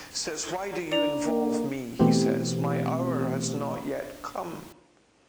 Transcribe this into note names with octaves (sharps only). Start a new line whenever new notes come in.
D4 D5 A#5
A#3
B2 E3 A3 B3 C4 G4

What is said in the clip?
says, Why do you involve me? He says, My hour has not yet come.